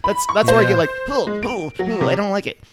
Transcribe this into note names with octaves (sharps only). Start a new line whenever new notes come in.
B5
C#6
C5
G#3
D7
F#3
C3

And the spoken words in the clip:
That's that's where I get like oh oh oh I don't like it.